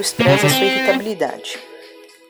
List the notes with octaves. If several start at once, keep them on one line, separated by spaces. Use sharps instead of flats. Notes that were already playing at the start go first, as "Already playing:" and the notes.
A#3
C#3
G#3
D3
C4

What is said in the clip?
estresse, a sua irritabilidade.